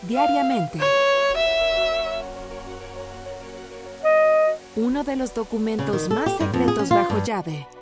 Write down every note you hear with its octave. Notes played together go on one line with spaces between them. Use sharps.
F5
C#5
E5
D#5
C#3
D#3
A4
G4
G2
F2
G#4
C#4
F4
G2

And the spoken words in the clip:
diariamente. Uno de los documentos más secretos bajo llave